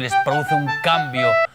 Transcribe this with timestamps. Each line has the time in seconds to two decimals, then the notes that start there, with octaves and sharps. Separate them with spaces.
0.11 G5
0.30 F#5
0.48 G5
0.67 A5
0.93 F#5
1.17 E5